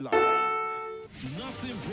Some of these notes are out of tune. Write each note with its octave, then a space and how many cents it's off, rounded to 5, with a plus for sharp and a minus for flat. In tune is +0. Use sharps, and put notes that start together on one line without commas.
F#4 +0 A4 +0